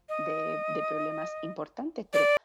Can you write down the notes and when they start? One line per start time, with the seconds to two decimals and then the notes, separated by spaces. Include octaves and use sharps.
0.09 D#5
2.13 D5